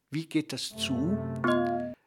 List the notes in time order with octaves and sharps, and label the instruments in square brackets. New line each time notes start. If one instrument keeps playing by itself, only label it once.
[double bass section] F#2 C3 A3
[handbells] B3 D#5 [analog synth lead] F4